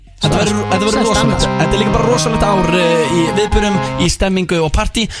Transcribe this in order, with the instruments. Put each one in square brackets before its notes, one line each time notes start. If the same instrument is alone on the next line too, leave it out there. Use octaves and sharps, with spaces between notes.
[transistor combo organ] G#2
G#2
C4
C4
C3
G3
C3
D#3
D#3
A#3
D#4
A#3
C3
G#3
G#3
C3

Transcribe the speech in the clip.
Þetta verður þetta verður Svo er rosalegt sko. Þetta er líka bara rosalegt ár uh, í viðbörum, í stemmingu og partí.